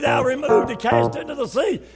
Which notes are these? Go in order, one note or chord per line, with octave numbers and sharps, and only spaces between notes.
A#2
F#3 A#3
A#2